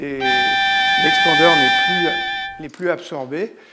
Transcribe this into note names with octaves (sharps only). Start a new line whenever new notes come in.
G5 A6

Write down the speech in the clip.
l'expandeur n'est plus, plus absorbé.